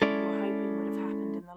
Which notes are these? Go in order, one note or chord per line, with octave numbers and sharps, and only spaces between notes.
G#3 C#4 E4 A4 D5